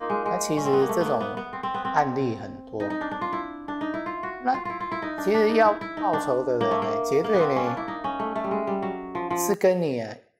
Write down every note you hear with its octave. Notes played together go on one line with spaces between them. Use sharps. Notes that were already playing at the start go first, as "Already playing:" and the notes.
Already playing: A#3 D#4 F4
G#3
G#3
C#4
C4
B3
A#3
A3
A#3 B3
B3
B3
C4
C4
B3
C4
D#4
D#4
D4
D4
F4
E4
D4
D#4
E4
F4
F#4
F4
E4 F4
F4
E4
D#4
D4
D4
D#4
E4
E4
D#4
D4
A#3
A3
A#3
A#3
B3
C4
C#4
D4
E4
D#4
C#4
A3
A3
G3
G#3
G3
F#3
F3
F3